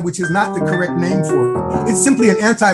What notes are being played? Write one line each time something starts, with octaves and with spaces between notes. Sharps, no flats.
G6
G3
D#3
A6
C3
D#3
F#4
E1
D2
F#3
D#7
A4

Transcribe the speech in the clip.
which is not the correct name for it. It's simply an anti